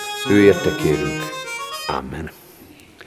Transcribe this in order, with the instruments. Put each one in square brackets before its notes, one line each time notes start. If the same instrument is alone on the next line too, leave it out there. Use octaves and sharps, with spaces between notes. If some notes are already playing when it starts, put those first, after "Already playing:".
Already playing: [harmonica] G#4
[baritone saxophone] C3 [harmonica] F#4
[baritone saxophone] C#3
[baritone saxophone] F3 [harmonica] F#4
[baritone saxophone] C#3
D#3
[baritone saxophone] D#3 [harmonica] F4
[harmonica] D#4
D#4
C5
C5
A#4
C#5
D#5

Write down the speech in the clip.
ő érte kérünk. Amen.